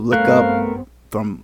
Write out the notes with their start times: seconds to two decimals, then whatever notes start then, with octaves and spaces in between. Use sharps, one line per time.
0.12 G2 A3 B3 C4 A#4 F5 F#6